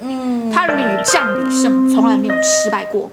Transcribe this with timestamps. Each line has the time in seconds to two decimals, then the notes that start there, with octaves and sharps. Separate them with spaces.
0.69 A#4 D5 E5 G5 A5
1.08 C5 D#6 F6
1.35 C4
2.30 D#5